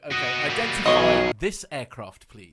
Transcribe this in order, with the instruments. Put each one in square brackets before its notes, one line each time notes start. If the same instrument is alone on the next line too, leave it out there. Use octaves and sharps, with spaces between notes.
[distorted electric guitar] F#4 D#5
G3 A#3
[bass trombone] B1 [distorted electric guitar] E3 G#4 [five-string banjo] C#5 D#5